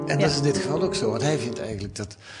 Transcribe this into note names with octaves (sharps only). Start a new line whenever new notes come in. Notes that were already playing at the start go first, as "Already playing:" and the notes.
Already playing: D3 E3 G3
C#3
D3
G3
F#3
G3
G#3
A3